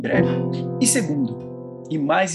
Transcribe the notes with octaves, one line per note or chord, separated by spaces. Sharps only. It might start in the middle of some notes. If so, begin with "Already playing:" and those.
C3 F3 B3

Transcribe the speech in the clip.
breve. E segundo, e mais